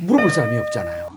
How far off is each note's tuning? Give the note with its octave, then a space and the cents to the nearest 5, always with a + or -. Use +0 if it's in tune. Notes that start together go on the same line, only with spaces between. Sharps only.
D#5 -40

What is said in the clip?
물어볼 사람이 없잖아요.